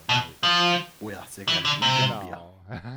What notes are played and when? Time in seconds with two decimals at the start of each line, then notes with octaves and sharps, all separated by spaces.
0.09 B2
0.43 F3
1.48 E3
1.65 D3
1.82 C3